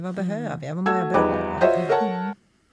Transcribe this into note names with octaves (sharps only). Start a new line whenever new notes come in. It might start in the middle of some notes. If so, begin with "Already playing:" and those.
A3 F#4 A5 E6 G#6
E2 F3 G3 D#4 B4 D6
F4 F#4 C5 C#5 D#5 E5
A4 A#4 C#5 F#5 A5